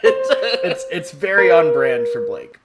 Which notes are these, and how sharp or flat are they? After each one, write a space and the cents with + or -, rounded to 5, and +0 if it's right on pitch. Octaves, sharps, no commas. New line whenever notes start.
C5 +15
A#4 +35